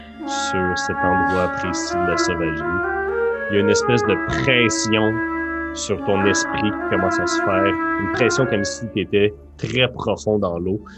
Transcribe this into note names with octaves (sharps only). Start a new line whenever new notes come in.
E4
C#4
C#4
E4
F4
E4
E4
F4
G4
A#4
C#5
A#4
G#4
E4
F4
E4
E4
C#4
C#4
E4
C#4
E4
F4
E4
F4
E4
F4
E4
F4
E4
G4
F4
C#5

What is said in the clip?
sur cet endroit précis de la sauvagerie, il y a une espèce de pression sur ton esprit qui commence à se faire. Une pression comme si tu étais très profond dans l'eau,